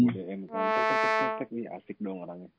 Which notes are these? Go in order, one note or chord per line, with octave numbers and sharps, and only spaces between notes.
A3